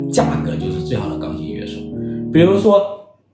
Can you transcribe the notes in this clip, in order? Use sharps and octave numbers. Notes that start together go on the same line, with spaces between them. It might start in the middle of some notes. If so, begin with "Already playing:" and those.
Already playing: C#3 E3
D#2
F#4
D#4
G#3
A#2
G#2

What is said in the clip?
价格就是最好的刚性约束。比如说